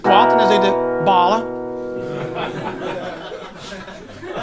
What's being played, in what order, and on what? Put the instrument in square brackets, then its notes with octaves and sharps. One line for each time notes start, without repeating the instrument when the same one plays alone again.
[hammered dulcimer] B2 E3 A#4 F#5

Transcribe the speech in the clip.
kwaad en zeggen balen. Je